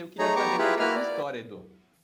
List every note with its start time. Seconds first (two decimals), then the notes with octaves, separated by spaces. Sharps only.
0.19 A3 D#4 G#4 C#5 A#5
0.36 B3 G4 A#5 C#6 D6
0.58 E4 F4 G4 G#4 B4
0.79 A#3 E4 F#4 B4 F6
0.95 D5